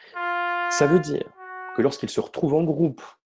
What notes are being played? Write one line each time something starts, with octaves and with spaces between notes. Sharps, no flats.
F4
F#4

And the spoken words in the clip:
Ça veut dire que lorsqu'ils se retrouvent en groupe